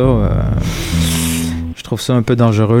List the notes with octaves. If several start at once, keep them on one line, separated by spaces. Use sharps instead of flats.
G#1
E1
E2